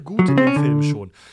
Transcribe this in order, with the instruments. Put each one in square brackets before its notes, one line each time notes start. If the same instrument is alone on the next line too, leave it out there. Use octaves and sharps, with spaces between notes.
[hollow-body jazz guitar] F#3
C#3
C4
C#4
D3